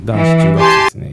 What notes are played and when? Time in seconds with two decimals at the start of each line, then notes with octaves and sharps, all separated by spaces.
0.14 E3
0.57 G4 G#5 A5 C6